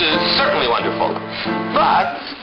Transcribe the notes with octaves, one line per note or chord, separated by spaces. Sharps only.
A2 F3 A3 C5
D5
A2 F3 A3
A2 F3 A3
F5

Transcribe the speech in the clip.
is certainly wonderful. But